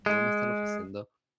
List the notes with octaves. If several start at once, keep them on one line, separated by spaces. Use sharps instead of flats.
G#3